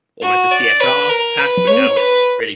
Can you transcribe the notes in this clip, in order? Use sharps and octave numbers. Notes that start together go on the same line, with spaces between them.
F#4
D5
B4
A#4
B4
C#5
B4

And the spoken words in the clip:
almost a CSR task, but mm-hmm. now it's really